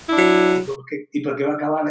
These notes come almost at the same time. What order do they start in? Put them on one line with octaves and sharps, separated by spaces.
E4 D4 F#3